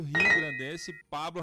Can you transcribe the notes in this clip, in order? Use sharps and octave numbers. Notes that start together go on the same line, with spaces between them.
A#6
D#7
B6
A#6